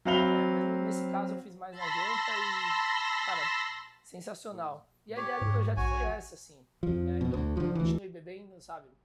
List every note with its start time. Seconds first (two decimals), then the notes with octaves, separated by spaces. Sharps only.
0.05 F#3 C4 F5 B5 F7 G7
1.70 A5 B5 C6 E6 A#6
5.16 G4 C#5
5.41 G#2
5.77 A#1 F#4 C#5 G#5
6.83 F2 F3
7.21 B2
7.34 D2
7.57 D3 F3
7.75 D2 E3